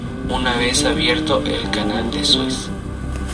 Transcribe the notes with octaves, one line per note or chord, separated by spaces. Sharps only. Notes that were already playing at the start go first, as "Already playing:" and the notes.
C3
C3
A#2
C3
C3
D3
D#3
D#3
D3
G#2
A#2
D3
D3
C3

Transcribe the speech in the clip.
una vez abierto el canal de Suez.